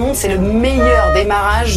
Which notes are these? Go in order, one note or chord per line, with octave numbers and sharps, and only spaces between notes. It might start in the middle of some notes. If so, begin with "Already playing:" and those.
D#5